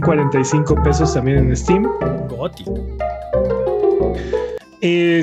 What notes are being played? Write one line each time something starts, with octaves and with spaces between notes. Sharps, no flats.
F#2 D3 F3 G#4 A#4
A4 B4
G#4 A#4
A4 B4
D2 C3 E3
A4
F#4 G#4
F4 G4
C2 A#2 F3 A3
G4 A4
G#4 A#4
C#2 C3 E3 G3 B3 D5 E5
C2 A#2 G3
D#5 F5
C2 B2 G3 C5 D5
A#4 C5
F#4 G#4
F4 G4
C2 A#2 F3 A#3 C#4 E4 F#4
A4 B4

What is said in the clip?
45 pesos también en Steam. Goti. Eh,